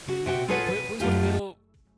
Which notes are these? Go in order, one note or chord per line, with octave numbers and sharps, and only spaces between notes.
F#4
C3 F#4 G5
F4 G#4 A4 B4 C#5 F#5
B4
F#2 A3 F4 G4